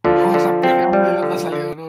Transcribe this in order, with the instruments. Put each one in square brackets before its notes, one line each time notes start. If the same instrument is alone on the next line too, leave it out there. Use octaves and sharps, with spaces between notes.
[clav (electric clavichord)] D3 [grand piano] F3 F4
[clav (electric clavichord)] D3
C4
G3
D3
D3